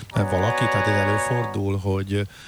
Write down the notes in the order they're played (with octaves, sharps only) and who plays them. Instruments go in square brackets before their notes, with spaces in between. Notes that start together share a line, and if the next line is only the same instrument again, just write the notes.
[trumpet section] B3 F#4 C#5 D5 G#5 A#5